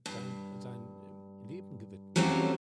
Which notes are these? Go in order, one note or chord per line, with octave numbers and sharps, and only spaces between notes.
G2
F#3 G3 A3 C4 C#4 F4